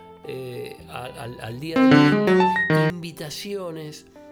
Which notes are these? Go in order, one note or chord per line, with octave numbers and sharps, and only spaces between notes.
C4
D3
G#3
F#3
A5
A#6
D#3